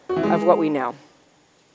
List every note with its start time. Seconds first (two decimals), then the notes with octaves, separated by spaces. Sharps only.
0.09 F#4
0.16 E3
0.23 G#3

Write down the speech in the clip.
of what we know.